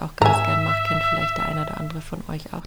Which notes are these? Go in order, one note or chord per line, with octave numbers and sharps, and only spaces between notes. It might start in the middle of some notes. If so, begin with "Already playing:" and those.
G#2 E5 G#5 A#5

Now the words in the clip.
auch ganz gern mache, kennt vielleicht der eine oder andere von euch auch.